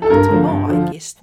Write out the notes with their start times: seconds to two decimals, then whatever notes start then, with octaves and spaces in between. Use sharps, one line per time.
0.02 A4
0.10 G2 A#4
0.28 D3 F3
0.47 G2
0.66 D3 F3